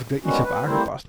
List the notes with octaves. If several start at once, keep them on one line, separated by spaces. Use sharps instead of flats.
D#3 G3 G#3 B3 C#4 F#4
B4
G3 A3 A#3 C4 E4 C5